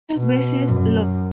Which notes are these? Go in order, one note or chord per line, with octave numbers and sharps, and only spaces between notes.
B2
F#2